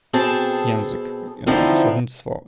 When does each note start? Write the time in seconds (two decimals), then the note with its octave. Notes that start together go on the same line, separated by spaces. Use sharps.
0.13 B2 C4 G#4 A4 A5
1.47 D3 E3 F3 C4 D#4